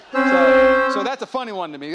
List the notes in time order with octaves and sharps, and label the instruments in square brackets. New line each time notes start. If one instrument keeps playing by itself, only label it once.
[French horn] C4 [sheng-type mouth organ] C#4 C5 E6